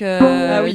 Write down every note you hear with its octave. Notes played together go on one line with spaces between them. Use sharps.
C4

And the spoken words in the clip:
euh, Ah oui.